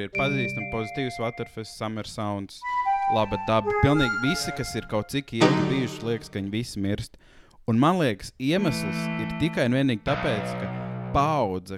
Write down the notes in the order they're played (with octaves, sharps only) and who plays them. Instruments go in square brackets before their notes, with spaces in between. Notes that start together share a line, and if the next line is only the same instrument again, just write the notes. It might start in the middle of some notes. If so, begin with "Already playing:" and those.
[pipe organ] C3 G3 [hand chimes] D7
[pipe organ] F5
[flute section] B5
G5
A5
G#4
F6
F5
[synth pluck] D3 F#3 D#4 G4
[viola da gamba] E3 A3
[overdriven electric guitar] B1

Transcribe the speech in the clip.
ir pazīstami, pozitīvs Waterfest, Summer Sounds, laba daba. Pilnīgi visi, Jā. kas ir kaut cik ilgi bijuši, liekas, ka viņi visi mirst. Un man liekas, iemesls ir tikai un vienīgi tāpēc, ka paudze,